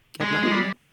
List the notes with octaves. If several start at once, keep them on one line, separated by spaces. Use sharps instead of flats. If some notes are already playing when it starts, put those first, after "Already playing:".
G#3
G#3
G3